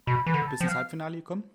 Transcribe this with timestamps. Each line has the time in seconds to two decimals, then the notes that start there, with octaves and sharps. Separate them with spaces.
0.07 B2 B5
0.26 E3 B5
0.34 D3
0.47 A5
0.61 F3 G5
0.67 F5